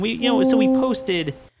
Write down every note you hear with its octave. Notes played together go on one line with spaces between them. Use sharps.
C4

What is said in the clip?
We you know, so we posted